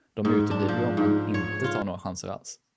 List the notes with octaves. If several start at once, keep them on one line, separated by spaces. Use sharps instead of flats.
G#2
D4
F3
G#2
C#5
F4